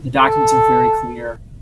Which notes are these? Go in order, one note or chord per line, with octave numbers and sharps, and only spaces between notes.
A4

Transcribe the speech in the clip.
The documents are very clear.